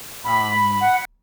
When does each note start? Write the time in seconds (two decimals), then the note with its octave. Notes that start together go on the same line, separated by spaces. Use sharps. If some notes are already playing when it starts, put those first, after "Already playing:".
0.24 B5
0.81 F#5